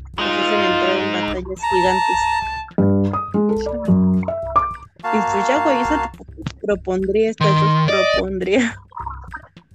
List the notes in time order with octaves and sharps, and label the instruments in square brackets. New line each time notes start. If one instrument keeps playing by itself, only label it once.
[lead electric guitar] G#3 D#4 [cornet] F4
[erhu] A5 [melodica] A#5
[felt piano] G2
D#6
G#3
A4
D5
F#2
E5
D6
[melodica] A#3 F#4 F5 A5
[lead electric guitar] D#3 [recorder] C6
[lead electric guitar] D5 [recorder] D#5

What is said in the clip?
nos hacen entrar en batallas gigantes. Y pues ya, güey, eso te propondría, estas dos propondría.